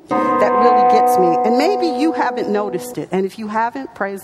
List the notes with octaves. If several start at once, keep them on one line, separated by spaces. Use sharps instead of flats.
B3 D#4 C5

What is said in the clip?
that really gets me, and maybe you haven't noticed it, and if you haven't, praise